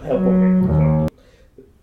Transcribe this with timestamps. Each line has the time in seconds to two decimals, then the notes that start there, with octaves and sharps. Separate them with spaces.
0.13 F#3
0.64 D#2